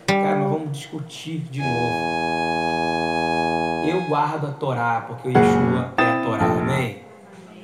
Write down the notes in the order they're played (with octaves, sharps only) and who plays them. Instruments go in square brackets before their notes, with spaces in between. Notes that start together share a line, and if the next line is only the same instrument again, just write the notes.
[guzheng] G3
[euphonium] E2 [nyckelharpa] G#5
[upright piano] F#1 A#2 C#3 G#3 G#4 F#5
C4 E4 G5 D#6 A6 E7
F1 A#1 A4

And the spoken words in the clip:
cara, nós vamos discutir de novo. Eu guardo a Torá, porque o Yeshua é a Torá, amém?